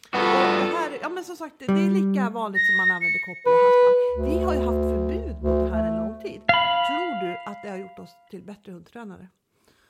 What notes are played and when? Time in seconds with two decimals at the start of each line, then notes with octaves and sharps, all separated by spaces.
0.14 G2 B3 F4 F#4 A4
1.69 G3
2.55 A#6
3.02 C#7
3.46 B4
4.11 D2
5.38 D2
5.72 A3
6.49 F5 B5